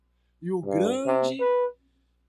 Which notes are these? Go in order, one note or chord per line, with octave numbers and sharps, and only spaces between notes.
G2
C3
B4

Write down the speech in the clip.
E o grande,